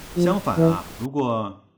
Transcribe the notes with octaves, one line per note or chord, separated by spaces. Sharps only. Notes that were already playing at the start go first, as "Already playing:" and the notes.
F3
E3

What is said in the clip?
相反啊，如果